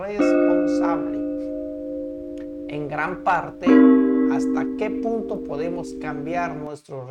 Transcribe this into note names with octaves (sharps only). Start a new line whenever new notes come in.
D4 F4 C5 D#5
C4 D#4 G4 A#4